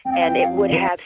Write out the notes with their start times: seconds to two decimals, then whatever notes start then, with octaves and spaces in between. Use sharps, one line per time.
0.05 F2 G5
0.13 F5
0.20 G5
0.30 F3
0.42 F5
0.55 F2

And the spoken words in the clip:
and it would have